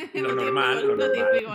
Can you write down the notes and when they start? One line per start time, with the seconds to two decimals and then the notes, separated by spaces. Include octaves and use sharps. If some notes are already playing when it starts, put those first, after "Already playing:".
0.14 G4
0.82 G#4
0.98 C5
1.15 C5